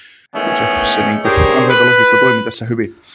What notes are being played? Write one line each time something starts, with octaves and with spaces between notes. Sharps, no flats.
D#3 E3 G#3 A3 B3 C#4
D4 G4 G#4 A#4 C5 C#5
B4 B5